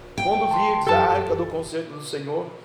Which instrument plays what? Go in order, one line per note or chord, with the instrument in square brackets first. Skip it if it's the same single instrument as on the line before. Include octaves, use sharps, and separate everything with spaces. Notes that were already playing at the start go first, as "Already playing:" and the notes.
[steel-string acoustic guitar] G5
[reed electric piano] A5 C6
[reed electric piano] F#2 G4 [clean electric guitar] A4 A5